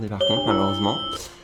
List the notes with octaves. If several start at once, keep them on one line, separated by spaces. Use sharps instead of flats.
C#5 G7
D4
E4 E6